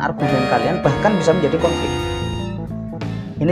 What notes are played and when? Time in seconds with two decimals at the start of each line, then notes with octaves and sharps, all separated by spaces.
0.20 C#3 A#4 D5 D#5 F#5 A6
0.84 F3 B3 D#4 A#4 C#5 A#5
1.60 E2 F4 G#5 A#5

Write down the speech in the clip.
argumen kalian bahkan bisa menjadi konflik ini